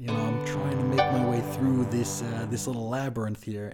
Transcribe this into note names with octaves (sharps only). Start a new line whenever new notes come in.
D3 B3
G2
D5 F#5 G5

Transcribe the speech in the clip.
You know, I'm trying to make my way through this uh, this little labyrinth here,